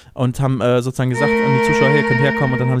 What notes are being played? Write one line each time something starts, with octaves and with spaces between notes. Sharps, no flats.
A3 A#4